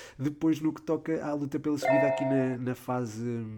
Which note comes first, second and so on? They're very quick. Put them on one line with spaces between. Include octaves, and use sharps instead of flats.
C5 F#5 E5 A#5 G#5